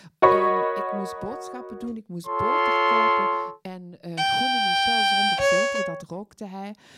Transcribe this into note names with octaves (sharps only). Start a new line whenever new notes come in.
F#4 A#4 C#5 D#5 B5 C#6
F4 A4 C#5 C6
G5
C#5